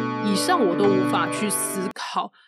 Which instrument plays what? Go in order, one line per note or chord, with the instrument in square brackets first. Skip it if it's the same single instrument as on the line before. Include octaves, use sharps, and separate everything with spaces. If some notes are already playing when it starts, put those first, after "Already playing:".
Already playing: [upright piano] B2 [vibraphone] A3 D4 A4
[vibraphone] D4 B4 D5
[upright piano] D3
B2
[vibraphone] B3 E4 G4 E5